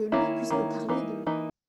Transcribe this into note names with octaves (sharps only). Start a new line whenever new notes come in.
D#3 A#3 C#4 E4
D#3 A#3 C#4
E3 A#3 D#4
E3 A#3 D#4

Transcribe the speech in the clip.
lui puisse me parler de,